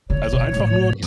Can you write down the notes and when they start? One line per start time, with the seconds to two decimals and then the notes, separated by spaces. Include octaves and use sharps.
0.09 D3 C#5
0.33 B2
0.57 A2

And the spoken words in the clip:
Also einfach nur ja.